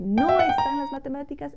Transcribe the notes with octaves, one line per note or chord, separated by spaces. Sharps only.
G5
E5
F#5
G5
A#5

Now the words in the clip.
no están las matemáticas,